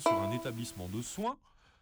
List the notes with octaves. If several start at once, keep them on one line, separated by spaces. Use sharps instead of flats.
E4